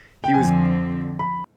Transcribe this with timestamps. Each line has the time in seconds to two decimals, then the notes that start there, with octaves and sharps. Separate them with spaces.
0.24 G5
0.34 F2 D3 F3 C4 G#5
1.19 B5